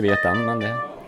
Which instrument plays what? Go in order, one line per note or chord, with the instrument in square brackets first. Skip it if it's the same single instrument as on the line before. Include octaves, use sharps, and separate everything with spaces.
[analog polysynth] D#5 [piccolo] A6
[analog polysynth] D5
D5